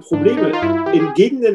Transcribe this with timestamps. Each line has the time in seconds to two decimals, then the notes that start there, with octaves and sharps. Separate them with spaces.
0.13 G#2 D4
0.37 D#3 D#4
0.53 F4
0.62 G2 E4
0.86 E3 G4
1.00 G#4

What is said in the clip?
Probleme. In Gegenden